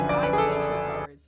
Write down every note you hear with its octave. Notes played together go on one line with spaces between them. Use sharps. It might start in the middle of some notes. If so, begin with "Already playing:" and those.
Already playing: F#1 F#2 D3 F3 B4 G#5
D5
B4
G#4
A4